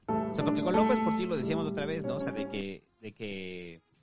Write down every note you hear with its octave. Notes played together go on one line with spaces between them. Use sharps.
A2 E3 G3 A3 A4
D4
A3 A4
A2 G3
C#4 C#5
C#4 C#5
C#4 C#5